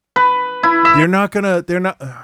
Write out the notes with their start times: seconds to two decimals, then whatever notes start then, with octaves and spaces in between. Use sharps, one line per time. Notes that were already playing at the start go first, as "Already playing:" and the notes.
0.16 B4
0.63 E4
0.85 E5